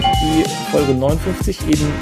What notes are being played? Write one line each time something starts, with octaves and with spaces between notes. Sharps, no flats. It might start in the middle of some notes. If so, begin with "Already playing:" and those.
G5 F#7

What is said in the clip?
die Folge 59 eben